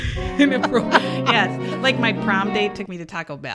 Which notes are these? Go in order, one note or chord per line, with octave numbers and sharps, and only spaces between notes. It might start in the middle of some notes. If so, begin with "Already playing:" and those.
F#3 C4 F#4 C5
A#2 G3 D4 F#4
D3 F#3 A3 C4 D#4
C3 F#3 C4 F#4 C5
C3 D#3 A3 C4 F#4
F#3 A#3 F#4 A#4
C3 D#3 F#3 A3 D4
A3 D#4 G4 A#4
G3 A#3 F#4